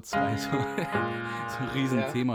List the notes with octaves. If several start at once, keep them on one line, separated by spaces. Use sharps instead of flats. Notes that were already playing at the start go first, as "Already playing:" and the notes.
C#3 G#3 F5
G#4
A#2 G#3